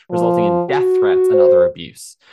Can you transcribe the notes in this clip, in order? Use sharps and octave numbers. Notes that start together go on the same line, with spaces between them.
F3
F#4
C5